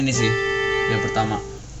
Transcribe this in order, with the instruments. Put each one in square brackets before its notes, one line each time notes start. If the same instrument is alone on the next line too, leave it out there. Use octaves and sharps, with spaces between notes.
[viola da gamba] G4 A4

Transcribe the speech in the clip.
ini sih yang pertama.